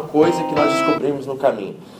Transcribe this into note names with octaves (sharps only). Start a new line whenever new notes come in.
C4 D#4
E4 E5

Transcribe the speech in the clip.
coisa que nós descobrimos no caminho.